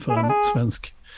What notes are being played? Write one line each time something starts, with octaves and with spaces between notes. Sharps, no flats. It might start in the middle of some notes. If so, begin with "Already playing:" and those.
G#4
E4
D4
G#4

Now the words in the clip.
för en svensk